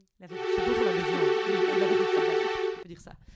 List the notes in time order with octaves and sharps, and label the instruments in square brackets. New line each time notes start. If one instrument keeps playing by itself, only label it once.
[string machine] F#4 G4 A4